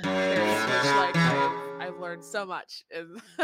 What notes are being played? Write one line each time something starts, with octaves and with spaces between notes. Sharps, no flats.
F#2
G#2
A2
B2
C#3
E3
B2
C#3